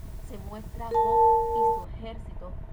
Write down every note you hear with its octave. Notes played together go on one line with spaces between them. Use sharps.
A#4 A5